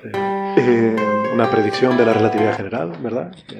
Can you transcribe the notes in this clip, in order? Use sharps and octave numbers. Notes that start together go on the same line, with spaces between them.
G3
C5
C#5
G4
D5
E4
B3
F3